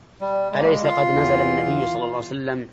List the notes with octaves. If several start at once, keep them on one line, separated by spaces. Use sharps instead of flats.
G3
G#3
A#3
G#3
F4
E2 E3